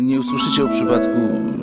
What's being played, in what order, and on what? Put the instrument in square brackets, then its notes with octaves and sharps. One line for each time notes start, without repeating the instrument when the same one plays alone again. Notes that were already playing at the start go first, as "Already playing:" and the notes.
[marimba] B3
[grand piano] C#6
[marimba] A3 [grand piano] E6
[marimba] E4 [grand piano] E5
[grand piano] B4
[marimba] E4 [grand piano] C#5
[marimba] A3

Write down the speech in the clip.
nie usłyszycie o przypadku